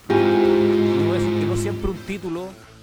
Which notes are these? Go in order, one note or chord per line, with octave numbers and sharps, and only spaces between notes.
G#2 C4 E4 F4 G4 G#4 G#5